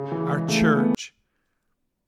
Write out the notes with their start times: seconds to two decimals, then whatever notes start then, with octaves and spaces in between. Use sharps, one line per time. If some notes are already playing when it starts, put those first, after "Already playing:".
Already playing: C#3
0.12 E3
0.30 G#3
0.48 C#3 A3
0.67 C#3
0.76 B3